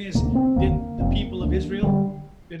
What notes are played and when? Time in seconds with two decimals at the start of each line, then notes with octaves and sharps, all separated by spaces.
0.14 D2 C3 A#3
0.35 C4
0.56 F1 D#2 D3 A#3
0.98 F1 F2 C3
1.40 D2 D3
1.82 D3 G3